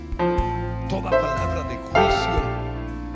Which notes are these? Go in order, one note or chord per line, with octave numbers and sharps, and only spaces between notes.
F3
C5 E5
G4 A4 F5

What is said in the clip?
toda palabra de juicio,